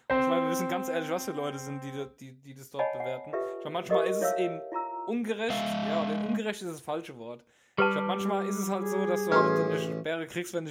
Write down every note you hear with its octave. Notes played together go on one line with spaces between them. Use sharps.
C4 C5
C#5 D#5 F#5 G#5 A5 B5
F#5
F4 G4 A4 B4 E5
G4 A4 A#4 D#5 D#6
E4 C#5 E5 F5 E6
E4 F4 A#5 E6
G#3 E5 F5
G3 G4 B4 A5
G#4
A1 C#4 F#4 B4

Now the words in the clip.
Und ich meine, wir wissen ganz ehrlich, was für Leute sind, die, die, die das dort bewerten. Ich meine, manchmal ist es eben ungerecht, ja, oder ungerecht ist das falsche Wort. Ich glaube, manchmal ist es halt so, dass du halt eine Sperre kriegst, wenn du